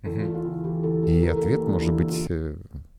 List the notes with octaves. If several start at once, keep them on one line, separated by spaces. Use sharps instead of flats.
E2 A4
A3 F4
F4
E2
E3 G4
E2 A4
A3 G4
E2 A#4
A#3 A4
G4
E2 D4
E3 E4
E2
F4